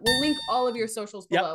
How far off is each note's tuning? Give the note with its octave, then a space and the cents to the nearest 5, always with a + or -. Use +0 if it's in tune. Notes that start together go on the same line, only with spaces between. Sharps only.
A#5 -45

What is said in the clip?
We'll link all of your socials below.